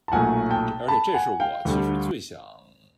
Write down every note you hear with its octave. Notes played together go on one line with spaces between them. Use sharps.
A5
B1 A#2 F#3 A3 F#5 G#5
G5 A5
A5 B5
F#5 G#5
F5 G5
D2 D3 G3